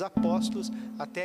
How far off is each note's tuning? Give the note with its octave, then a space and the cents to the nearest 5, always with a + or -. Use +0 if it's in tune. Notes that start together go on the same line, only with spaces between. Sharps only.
A3 +0 C4 -40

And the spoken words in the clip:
apóstolos até